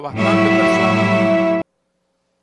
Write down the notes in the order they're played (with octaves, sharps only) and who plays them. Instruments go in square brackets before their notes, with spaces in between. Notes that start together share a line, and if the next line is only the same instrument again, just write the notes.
[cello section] A2 F#3 G3 E4 C#5 E5